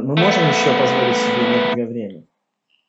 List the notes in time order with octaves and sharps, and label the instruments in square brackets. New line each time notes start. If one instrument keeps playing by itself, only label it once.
[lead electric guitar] A3 B3